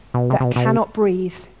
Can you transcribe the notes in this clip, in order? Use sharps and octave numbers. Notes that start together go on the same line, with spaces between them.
B2
C3
C3
B2
B2
C3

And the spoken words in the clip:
that cannot breathe,